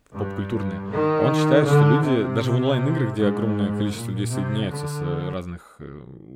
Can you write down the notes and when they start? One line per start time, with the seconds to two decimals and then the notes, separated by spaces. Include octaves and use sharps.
0.14 G2
0.90 D#3
1.66 D3
2.03 C3
3.17 G#2
3.93 A#2
4.31 C3
4.69 D3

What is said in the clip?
поп-культурные, он считает, что люди даже в онлайн-играх, где огромное количество людей соединяются с разных э,